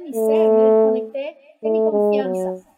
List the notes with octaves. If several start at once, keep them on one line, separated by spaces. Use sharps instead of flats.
A3
A3
G#3
F#3